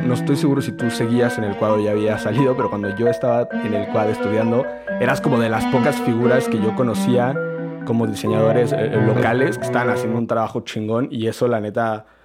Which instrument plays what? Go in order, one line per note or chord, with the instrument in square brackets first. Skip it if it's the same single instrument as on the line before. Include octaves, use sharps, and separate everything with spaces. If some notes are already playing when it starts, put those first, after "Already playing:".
Already playing: [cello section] E3 [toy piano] D4
[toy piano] C#4
E4
C#5
[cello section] A#3 [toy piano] C#5
[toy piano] A#4
[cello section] B3
[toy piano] C#5
[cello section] A#3 [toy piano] G5
[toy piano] B5
[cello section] A#3
[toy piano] A#4
C#5
B5
B5
C#5
E5
E5
[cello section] A#3 [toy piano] C#5
[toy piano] E5
[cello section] B3
[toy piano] A#4
B4
A#5
D5
[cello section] G3 [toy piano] D5
[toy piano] D5
[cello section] A#3
[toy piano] D5
[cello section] B3 [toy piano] G5
[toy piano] A#4
A#4
[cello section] A#3 [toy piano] A#4
[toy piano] A#4
[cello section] G3
[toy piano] G5
[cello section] G3 [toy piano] C#4
[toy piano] C#4
[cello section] E3
[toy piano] B4
C#4
C#4
C#4
[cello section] D3 [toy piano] F#4
[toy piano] E5
E5
[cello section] B2 [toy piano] C#5
[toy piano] C#5
[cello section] B2
[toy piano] C#5
[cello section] B2 [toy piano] E5
[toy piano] B4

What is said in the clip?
no estoy seguro si tú seguías en el cuadro ya había salido, pero cuando yo estaba en el cuadro estudiando, eras como de las pocas figuras que yo conocía como diseñadores eh, eh, locales que estaban haciendo un trabajo chingón y eso la neta